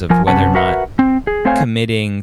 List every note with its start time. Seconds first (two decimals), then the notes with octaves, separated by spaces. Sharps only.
0.10 F3 A#4 G#5
0.27 F#2 C3 C#4 B4 F#5 A5
0.55 F#4 A#4 B4 E5 F#5
0.99 C4
1.27 G#4
1.45 A3 C4 C5 C#5 F5 G#5